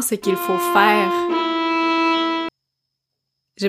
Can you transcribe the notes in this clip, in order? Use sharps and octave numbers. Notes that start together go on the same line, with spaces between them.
F4
E4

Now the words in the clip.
ce qu'il faut faire. J'ai